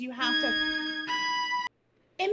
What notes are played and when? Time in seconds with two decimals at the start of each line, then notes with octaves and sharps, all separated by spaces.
0.19 D#4 G#6
1.07 B5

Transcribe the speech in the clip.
you have to. It